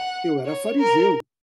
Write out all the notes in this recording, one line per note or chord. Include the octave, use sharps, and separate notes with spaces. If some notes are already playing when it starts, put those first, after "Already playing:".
Already playing: F#5
C#5
A#4